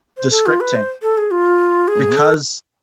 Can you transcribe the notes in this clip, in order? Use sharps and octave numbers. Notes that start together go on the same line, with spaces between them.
C5
A4
F4
B4
C5
A4
G#4
F4
G#4
A4